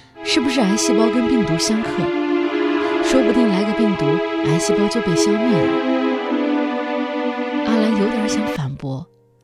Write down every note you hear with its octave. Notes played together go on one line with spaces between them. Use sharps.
E4 G#4
D4 F4
E4 G#4
E4 G#4
C4 E4
B3 D4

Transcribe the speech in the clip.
是不是癌细胞跟病毒相克？说不定来个病毒，癌细胞就被消灭了。”阿兰有点想反驳。